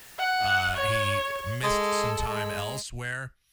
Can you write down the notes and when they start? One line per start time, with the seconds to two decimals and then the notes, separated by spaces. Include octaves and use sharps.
0.19 F#5
0.76 C#5
1.64 G#3 A4
2.29 G#3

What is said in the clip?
Uh, he missed some time elsewhere.